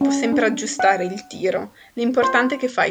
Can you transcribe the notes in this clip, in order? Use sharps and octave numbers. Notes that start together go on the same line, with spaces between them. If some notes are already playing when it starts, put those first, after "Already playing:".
C#4
D4
F#5
C5